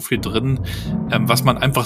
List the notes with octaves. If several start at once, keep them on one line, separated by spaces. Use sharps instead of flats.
D1 F2 C#4
A1 F2
B1 D#3 F#3 A3
C3 F3 B3
E1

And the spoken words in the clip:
viel drin, ähm, was man einfach